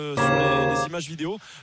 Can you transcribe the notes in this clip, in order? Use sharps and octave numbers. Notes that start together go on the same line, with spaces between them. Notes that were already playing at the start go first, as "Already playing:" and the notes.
D#2 C#3 A#3 G4 C5 D6 G#6 E7